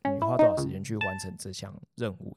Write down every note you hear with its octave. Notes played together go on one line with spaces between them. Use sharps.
C#4
E4
D#4
C#2
A5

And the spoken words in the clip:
你花多少时间去完成这项任务？